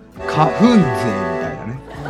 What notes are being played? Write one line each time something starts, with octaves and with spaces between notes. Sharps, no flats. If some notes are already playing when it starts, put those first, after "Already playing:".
B3 F#4 G4 C#5 E5 A5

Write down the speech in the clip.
花粉税みたいなね。